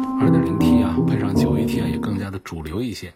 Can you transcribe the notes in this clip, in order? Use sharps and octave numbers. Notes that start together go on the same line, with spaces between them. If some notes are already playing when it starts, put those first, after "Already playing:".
Already playing: C4
C3 E3
E2
C3 E3
D2 A#3
C3 E3